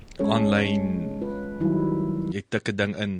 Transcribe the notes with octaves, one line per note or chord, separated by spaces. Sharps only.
G#3 C#4 A4 C#5
F4 B4
D#3 F#3 G3 D#4 E4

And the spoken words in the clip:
online jy tik 'n ding in.